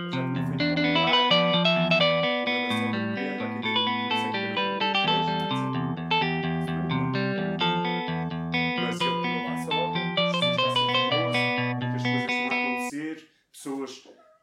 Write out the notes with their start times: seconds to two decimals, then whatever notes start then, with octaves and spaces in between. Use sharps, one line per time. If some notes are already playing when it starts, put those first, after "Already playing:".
Already playing: F3
0.13 C3
0.36 E2
0.60 E2 D4
0.77 D4
0.84 B3
0.95 E4
1.07 B3
1.13 B4
1.31 F3 D5
1.54 F3
1.65 E5
1.76 E2
1.91 E5
2.00 B3 D5
2.23 B3
2.47 B3
2.70 A2
2.93 G3
3.17 B3
3.40 A2
3.63 A2 A4
3.76 B4
3.87 B3
4.11 A2 A4
4.34 G3 G4
4.57 G3 B4
4.81 G3 A4
4.95 G4
5.04 E2 A4
5.28 G3
5.51 C3
5.75 E2
5.97 E2
6.11 A4
6.21 E2 G4
6.44 E2
6.68 E2
6.91 C3
7.15 G3
7.38 E2
7.61 F3 A4
7.85 B3
8.08 E2
8.31 E2
8.54 B3
8.78 F3
9.00 F3 B4
9.24 B3
9.47 E2
9.71 E2 A4
9.95 F3 G4
10.17 F3 D5
10.34 C5
10.42 B2 D5
10.58 C5
10.65 B2
10.76 B4
10.89 B3
10.94 C5
11.11 B2 D5
11.34 B3
11.58 B2
11.82 B2
12.05 B3
12.29 B3
12.51 B3